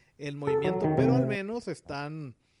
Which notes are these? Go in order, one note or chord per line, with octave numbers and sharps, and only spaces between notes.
A4
F#3
D#3
C3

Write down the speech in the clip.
el movimiento, pero al menos están